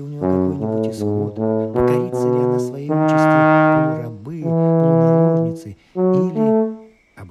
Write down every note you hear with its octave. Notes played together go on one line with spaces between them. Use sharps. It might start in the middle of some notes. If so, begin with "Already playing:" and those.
F#2
A2
G#2
A2
B2
B2
D#3
E3
F#3
A3